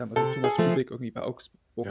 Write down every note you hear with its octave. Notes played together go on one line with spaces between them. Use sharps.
C3 A4
G#4
F3 A3